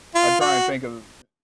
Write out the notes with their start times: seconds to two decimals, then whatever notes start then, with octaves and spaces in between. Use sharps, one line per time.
0.15 F4
0.40 F#4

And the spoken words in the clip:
I try and think of